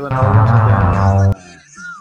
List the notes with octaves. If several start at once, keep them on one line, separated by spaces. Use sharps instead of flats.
C3
G2
A2
A#2
A2
G2
F2
G2